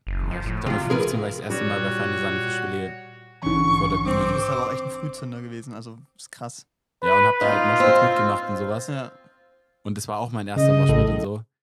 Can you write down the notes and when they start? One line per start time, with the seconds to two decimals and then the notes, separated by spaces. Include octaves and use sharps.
0.07 F#1
0.31 F3
0.46 A2
0.66 C3 F3 F4
0.90 G#4 A#4 B4
1.50 A#2 G3 F#4 C#5
3.43 A#1 G#2 D3 E3 C#4 C#6
4.06 C4 D6
7.02 B4
7.41 D#4 F4
7.80 C4
10.56 C#3 D#5
10.88 A#1 A2 A4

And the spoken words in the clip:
wann war ich? Ich glaube, mit 15 war ich das erste Mal bei Feine Sahne Fischfilet vor der Bühne. Du bist aber auch echt ein Frühzünder gewesen, also ist krass. ja, und hab da halt Moshpits mitgemacht und sowas. Ja. Und das war auch mein erster Moshpit und so.